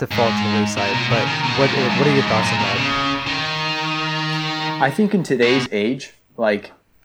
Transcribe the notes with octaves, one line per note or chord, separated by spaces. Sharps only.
G#2
A#2
B2
C#3
D#3
B2
G#2
A#2
G#2
F#2
G#2
G#2
F#2
A#2
B2
C#3
D#3
B2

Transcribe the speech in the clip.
to fall to the wayside but what like what are your thoughts on that I think in today's age, like